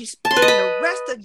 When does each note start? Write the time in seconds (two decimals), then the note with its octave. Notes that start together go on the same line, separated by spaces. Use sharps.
0.25 A5
0.31 C6
0.36 B4
0.42 D#5
0.48 B5